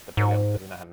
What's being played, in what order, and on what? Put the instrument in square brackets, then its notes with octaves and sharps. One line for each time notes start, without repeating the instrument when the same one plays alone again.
[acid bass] G#2